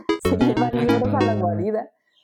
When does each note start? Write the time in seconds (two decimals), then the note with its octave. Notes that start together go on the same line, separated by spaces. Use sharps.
0.09 E4 G#4
0.25 F#2 F#4 A4
0.41 B2 C#4
0.56 B2 D#4
0.73 B2
0.88 A2 C#4 E4
1.04 G#2
1.21 D#4 F#4